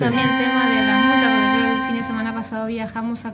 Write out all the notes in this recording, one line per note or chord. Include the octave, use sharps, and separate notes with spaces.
C4 G5 A#5 C6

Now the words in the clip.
también el tema de las multas, porque yo el fin de semana pasado viajamos a